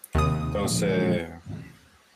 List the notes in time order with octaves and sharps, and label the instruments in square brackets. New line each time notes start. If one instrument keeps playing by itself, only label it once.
[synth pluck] D#2 D#6 [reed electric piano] C3
[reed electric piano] A#2 [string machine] D3 F3 G#3